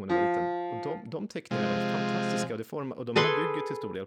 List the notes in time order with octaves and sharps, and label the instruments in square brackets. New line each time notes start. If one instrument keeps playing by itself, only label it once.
[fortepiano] F3
[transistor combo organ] C3 F3 G#3
[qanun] G#4 A4 B4 C6